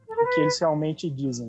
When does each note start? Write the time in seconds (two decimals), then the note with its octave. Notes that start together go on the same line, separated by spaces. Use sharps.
0.07 A4
0.16 A#4
0.24 B4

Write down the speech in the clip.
o que eles realmente dizem.